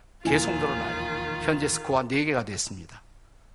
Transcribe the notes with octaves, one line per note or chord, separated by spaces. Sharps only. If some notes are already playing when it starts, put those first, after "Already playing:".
E1 A#1 D#2 D#3 E4 F4 G#5